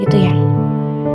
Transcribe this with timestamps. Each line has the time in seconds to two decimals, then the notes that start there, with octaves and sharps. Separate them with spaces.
0.08 F3
0.14 F#3
0.21 A2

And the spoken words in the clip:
gitu ya.